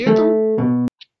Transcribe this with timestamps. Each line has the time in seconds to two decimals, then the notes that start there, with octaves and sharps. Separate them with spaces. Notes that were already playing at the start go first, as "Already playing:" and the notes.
0.07 A3
0.58 B2